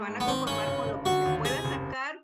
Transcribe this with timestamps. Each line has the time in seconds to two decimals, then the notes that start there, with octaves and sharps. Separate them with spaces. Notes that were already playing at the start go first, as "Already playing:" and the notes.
Already playing: G#3 A3
0.08 G#2
0.20 B3
0.28 D#3 C4
0.47 G2 C#4
0.67 F#1
0.86 F#1
1.05 D3 F#4
1.26 D#2
1.45 C3 G#4
1.65 F#1